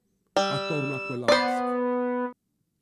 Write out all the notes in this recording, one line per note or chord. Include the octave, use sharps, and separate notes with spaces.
G3 E6
B3 C5 D5